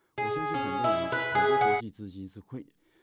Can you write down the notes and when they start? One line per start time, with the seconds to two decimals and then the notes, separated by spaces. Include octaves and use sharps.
0.18 G#4
0.54 C#4
0.84 E4
1.12 B4
1.35 G#4
1.61 F#5